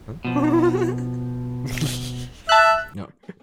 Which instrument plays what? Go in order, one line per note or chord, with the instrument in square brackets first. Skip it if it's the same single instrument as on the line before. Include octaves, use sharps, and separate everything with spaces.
[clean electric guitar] B2 F3
[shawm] E5 [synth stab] A5 F#6